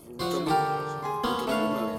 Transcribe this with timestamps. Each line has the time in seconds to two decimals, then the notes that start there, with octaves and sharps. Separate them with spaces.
0.19 F3 F#4 C5
0.47 D3 G4 A4 A#4 G5
1.02 G#4 G#5 C6
1.24 A#3 B3 C#4
1.47 A3 A4 B4 C#5 F5 C#6